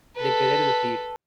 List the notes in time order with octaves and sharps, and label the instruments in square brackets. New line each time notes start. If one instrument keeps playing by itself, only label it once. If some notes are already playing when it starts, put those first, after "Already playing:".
[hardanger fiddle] A4 B4